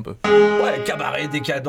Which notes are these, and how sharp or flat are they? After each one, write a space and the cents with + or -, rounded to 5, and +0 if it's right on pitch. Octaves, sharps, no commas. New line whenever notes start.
G#3 +0 G#4 -20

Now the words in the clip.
peu. Ouais, cabaret décadent,